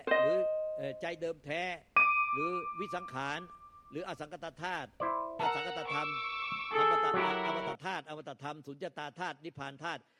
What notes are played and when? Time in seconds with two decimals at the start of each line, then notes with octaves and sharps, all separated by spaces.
0.07 C5 D#5
1.96 D6 D#7
5.00 E4 C5 D5
5.40 A#4 F#5 A5 A#5 E6
5.86 C#6 D6 E6
6.72 G#4 A4
7.14 F#3 E4 F#4 G4 A#4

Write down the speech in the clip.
หรือใจเดิมแท้หรือวิสังขารหรืออสังกตธาตุอสังกตธรรมธรรมตอมตธาตุอมตธรรมสุญญตาธาตุนิพพานธาตุ